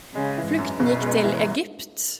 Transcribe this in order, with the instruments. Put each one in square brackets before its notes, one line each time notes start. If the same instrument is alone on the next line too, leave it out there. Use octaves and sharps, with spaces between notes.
[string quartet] C#3 [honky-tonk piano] G#3
[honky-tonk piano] E3
[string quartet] G#2
[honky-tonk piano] F#2
[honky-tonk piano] F#1 [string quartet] B2
[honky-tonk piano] G#3
E3